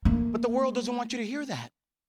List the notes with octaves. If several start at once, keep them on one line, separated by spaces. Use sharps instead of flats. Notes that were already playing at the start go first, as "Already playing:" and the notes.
A3 A#3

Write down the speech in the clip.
But the world doesn't want you to hear that.